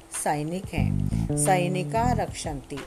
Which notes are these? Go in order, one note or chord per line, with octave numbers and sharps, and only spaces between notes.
G1
A1
D3
E1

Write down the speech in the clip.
सैनिक हैं। सैनिका रक्षन्ति